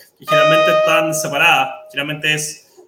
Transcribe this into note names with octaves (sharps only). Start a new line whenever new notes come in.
D#5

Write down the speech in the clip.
que generalmente están separadas. Generalmente es,